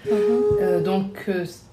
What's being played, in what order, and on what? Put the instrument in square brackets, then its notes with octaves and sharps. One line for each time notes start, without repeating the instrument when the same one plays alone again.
[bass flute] G#4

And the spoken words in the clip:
Mm-hmm. Euh, donc, euh,